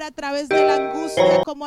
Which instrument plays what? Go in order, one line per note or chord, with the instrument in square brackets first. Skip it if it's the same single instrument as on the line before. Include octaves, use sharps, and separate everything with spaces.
[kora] D#3 E5 [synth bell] G4 D#5
[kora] E3 F#3 C4 [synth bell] C5 C#5 A#5